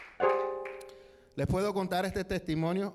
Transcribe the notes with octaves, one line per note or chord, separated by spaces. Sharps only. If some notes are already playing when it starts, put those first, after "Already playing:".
G4 G#4 C5 D5 F#5